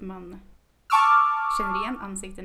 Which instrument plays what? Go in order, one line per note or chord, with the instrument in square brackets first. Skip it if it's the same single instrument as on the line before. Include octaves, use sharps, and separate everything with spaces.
[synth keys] A5 C#6 D6 E6 F6